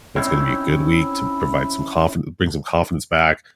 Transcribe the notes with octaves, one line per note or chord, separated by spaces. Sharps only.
C4 C#4 D#4 E4 C#5